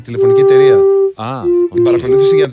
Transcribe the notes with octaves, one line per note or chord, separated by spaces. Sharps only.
G4
F4
F4
G4